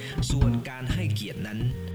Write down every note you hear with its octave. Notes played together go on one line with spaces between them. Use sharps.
A#2
C3
A#2
G#2
A#2